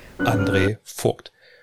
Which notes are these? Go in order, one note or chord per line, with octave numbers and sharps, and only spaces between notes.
F#2 C#3 F#3 B3 D4 F#6
F6
F#6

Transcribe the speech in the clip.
André Vogt.